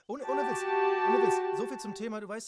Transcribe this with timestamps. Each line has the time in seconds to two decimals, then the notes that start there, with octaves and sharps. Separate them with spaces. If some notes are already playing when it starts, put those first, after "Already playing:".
0.22 F#4 G4 A5